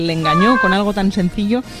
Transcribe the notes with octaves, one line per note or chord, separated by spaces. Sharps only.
D5
C#5
C5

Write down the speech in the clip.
Le engañó con algo tan sencillo